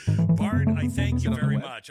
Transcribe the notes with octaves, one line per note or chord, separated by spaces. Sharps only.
G#2 D#3
E3
E3
G#3
F#2 C#3 B3
A3
B3
E2 B2 C#4
B3
A3
C#3 G#3